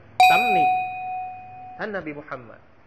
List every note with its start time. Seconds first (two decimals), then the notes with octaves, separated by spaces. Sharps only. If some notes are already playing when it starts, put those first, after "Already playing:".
0.20 F#5 D#7